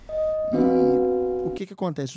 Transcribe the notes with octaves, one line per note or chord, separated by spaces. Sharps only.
D#5
B3 C4 D4 F#4 B4 F5